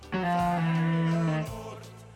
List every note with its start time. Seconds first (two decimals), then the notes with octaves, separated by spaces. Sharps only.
0.14 F#3
0.23 F3
0.57 E3
1.27 D#3